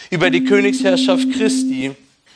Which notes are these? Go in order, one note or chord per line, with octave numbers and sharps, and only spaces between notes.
C4
C4
C4